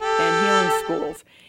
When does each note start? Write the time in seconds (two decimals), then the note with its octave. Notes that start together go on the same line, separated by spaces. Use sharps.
0.01 G4 A4